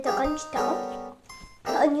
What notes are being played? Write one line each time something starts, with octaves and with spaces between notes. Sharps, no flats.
G3 D4 F4 G4 G#4
D#4
G3 B3 C#4 A4 A#4
C6
A#3 C4 D4 E4 G4 A4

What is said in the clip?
dokończyć to. Oni